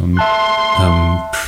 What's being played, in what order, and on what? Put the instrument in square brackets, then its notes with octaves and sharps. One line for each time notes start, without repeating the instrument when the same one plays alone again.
[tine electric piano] E5 A5 F#6 [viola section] C6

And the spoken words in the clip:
Und ähm,